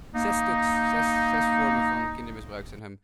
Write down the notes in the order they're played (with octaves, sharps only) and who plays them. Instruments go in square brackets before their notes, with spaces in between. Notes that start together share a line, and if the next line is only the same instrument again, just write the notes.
[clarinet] A#3 [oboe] D#4